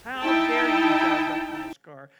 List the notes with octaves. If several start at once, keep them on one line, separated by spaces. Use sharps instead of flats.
D#4 E4 G5 A5